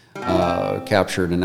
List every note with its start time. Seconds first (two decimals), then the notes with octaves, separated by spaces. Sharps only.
0.15 G3
0.22 B2
0.29 E4
0.35 C3
0.42 C4